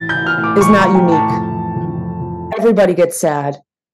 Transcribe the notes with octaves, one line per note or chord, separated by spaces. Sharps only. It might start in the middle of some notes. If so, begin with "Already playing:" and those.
Already playing: A1 A6
G6
A1
F6
A2
D6
A1 C#6
A#5
A2
G5
A2
A5
F2
E3
F2
F2
F2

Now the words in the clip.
is not unique. Mm. Everybody gets sad.